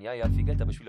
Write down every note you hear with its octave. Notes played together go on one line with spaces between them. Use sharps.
F#1 D#2